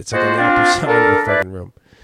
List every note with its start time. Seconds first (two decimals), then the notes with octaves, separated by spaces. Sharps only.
0.13 G#3 A#3 F4 F#4 C5
0.37 C4 D4 F4
0.86 D4 A4 A#4
1.27 E4 B4 D5